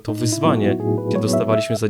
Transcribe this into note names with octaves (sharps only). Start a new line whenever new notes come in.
A2 D#4
E4
F#3 B3
F#4
A2 G#4
B4
F#3 B3 C#5
E5
E5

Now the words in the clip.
to wyzwanie, gdzie dostawaliśmy za